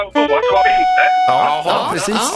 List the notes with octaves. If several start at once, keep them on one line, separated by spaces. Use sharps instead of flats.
D4
A4
B4
F#5